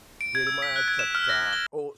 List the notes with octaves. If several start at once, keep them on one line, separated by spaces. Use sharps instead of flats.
D7
G#6
E6
B6
F#6
G#6
E7
F6
A#6
G7